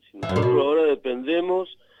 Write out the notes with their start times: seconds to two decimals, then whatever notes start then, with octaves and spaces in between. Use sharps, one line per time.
0.23 E3
0.29 F#2
0.36 A#2
0.42 B2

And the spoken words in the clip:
Si nosotros ahora dependemos